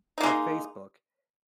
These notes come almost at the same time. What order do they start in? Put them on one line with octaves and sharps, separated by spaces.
D#4 A#3 G#3